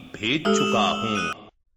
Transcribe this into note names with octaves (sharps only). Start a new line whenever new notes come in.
G#3 G4 A4 D#6 E6 G7
E7 F#7
E6 F#6 D#7